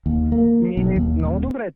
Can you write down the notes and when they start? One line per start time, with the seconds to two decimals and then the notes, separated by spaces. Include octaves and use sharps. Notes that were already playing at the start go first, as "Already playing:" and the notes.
0.06 D#2
0.32 A#3
0.77 B1
0.96 D#2
1.23 D#1